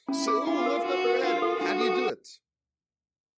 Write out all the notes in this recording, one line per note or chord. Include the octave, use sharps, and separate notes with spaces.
C#4 E4
G#4
D4 F4
A#4
D4 F#4
A#4
D4 F4
A4
D4 F#4
A4